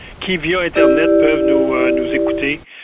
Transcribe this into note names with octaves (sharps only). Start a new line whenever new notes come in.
E4 G4 D5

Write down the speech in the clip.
qui, via Internet, peuvent nous, euh, nous écouter.